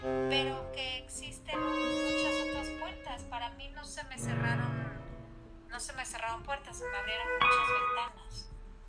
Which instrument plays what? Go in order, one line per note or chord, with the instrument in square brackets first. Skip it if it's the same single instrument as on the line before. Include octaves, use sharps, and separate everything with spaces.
[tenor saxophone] C3
[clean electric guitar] D#4 C5 [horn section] C#5
[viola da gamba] A#2 C#3 E3
[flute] B4
[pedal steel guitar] C#6 D#6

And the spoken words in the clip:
pero que existen muchas otras puertas. Para mí no se me cerraron no se me cerraron puertas, se me abrieron muchas ventanas.